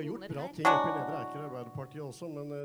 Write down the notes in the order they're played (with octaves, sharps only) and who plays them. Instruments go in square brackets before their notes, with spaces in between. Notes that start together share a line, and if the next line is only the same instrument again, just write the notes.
[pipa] F#3 G#3 D4 F#4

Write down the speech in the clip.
har gjort bra her. ting oppe i Nedre Eiker, Arbeiderpartiet også, men uh,